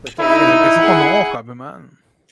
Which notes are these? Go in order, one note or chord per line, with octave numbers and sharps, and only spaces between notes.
D#4 E4
G#4 F#5